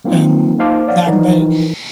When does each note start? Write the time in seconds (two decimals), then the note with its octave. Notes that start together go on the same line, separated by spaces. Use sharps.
0.04 F#3 A#3 C4 D#4 F4
0.59 A#3 D#4 C5 F5 A5 D6
0.88 C#5 D5 F5 F#5
1.06 E3 F3 D#4 E4 A#4